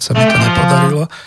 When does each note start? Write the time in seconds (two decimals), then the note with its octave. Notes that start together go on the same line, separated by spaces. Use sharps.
0.15 A3
0.27 G4
0.39 F3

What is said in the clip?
sa mi to nepodarilo